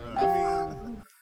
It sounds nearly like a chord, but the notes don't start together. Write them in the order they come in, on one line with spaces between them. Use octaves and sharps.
G5 F5 G4